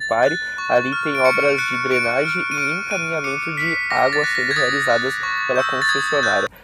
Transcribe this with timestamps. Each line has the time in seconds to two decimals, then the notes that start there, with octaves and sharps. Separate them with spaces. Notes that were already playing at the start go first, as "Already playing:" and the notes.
Already playing: A6
0.26 F#6
0.58 C#6
0.92 F6
1.15 D7
1.25 C#6 C#7
1.58 F#6 C#7
1.91 C#6 D7
2.25 F6
2.51 D#7
2.58 C#6 D7
2.91 F#6 D#7
3.24 D6 C#7
3.57 F6 B6
3.90 D6 A#6
4.13 A6
4.24 F#6
4.35 A#6
4.51 G#6
4.56 D#6 A6
4.90 F#6
5.23 C#6
5.56 E6 G6
5.82 A6
5.89 D#6 G#6
6.23 F#6 G6